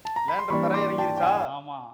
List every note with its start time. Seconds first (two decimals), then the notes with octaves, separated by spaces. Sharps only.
0.05 A5
0.16 A#5
0.28 B5
0.39 C6
0.50 E3 G3 A#3 D4 B5 C#6
0.74 C6 D6
0.98 G5 A5
1.17 G5
1.22 F#5 G#5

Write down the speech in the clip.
லேண்டர் தர இறங்கிருச்சா ஆமா